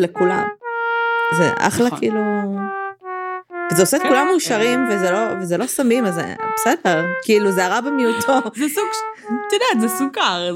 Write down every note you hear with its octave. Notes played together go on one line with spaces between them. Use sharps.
G#4
A#4
G#4
G4
F#4
F4
F#4
F4
G4
A4
C5
A#4
A#4
A4
G#4
F#4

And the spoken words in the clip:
לכולם. זה אחלה, נכון. כאילו... וזה עושה את כן, כולם מאושרים, וזה לא- וזה לא סמים, אז בסדר. כאילו, זה הרע במיעוטו. זה סוג, את יודעת, זה סוכר,